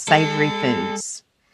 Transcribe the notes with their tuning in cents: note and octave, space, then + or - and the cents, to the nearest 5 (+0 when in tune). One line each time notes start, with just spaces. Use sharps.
G#3 -40 A4 +0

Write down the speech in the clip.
savory foods.